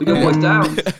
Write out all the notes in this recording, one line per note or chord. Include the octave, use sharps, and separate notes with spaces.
G3
B3
D#3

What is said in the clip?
We got I boys down.